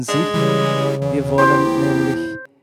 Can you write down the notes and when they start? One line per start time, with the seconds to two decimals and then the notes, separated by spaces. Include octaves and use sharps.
0.08 G#3 D4
0.34 C#3 E3 G3
1.02 E2
1.38 E2 E4 G4 C5